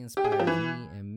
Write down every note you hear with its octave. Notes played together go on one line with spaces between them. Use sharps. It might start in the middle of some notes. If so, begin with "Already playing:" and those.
G4
G#4
G4
F3
E3